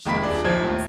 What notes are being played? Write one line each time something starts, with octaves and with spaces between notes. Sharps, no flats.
F1 D#3 A#3 B5 B6
D#1 D4 G#4
D#1 A#1 F3 C5 G#6
D#2 A2